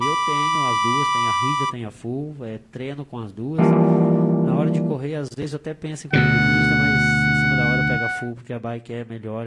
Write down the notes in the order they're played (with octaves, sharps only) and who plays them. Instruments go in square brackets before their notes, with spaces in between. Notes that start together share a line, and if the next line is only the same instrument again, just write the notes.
[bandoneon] B5 D6
[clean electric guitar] E3 F3 G3 A#3 D4
[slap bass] D2 B2 D3 [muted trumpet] F#5